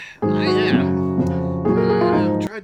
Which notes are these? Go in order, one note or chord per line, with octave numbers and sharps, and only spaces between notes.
G#2 D#3 F#3 G#4
F#4
F#2 C#3 F#3
F2 C#3 F3
A#2 F#3 G#4
A#4
G#4
F4
G#2 F3 D#4